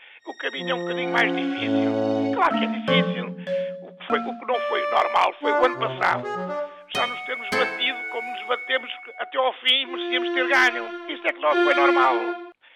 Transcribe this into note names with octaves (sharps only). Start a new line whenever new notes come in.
A#6
F3
C#4 F#5
A2
A3 A#3 D4
F3 F#3 C4 A4 C5 D5
C#5
A#3
D5
D4
F4
C3
F#3
B2
G#4
F#3
D4
D#5 F#5
C4 E4 A4
F4
F4